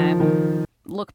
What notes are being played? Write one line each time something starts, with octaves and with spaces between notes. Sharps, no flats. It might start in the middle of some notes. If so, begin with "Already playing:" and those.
Already playing: D#3 F3
D#3